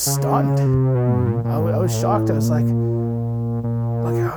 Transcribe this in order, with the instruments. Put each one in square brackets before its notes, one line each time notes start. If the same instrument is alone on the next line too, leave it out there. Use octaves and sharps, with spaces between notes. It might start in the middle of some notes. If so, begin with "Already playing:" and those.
[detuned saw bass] C#3
C3
B2
A#2
A#2
G#2
A2
A#2
A2
A#2
A2
A#2
A#2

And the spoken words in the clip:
stunned. Mm-hmm. I, was shocked. I was like, like how